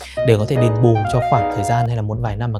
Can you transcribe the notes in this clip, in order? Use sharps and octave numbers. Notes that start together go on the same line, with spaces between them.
B2 D#5
B3 D#4 G#4 D5 D#5
B2 G5
F5
D#5
F5
B3 D#4 G#4 D5